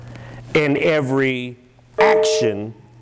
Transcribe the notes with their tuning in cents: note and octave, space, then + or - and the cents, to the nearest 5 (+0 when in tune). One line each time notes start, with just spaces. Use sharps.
A4 -5 D#5 +0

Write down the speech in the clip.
and every action